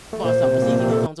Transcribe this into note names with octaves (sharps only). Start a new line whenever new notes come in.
A3
A#2 A#3 C5
C3 C4
A#2 A#3
C3 C4
A4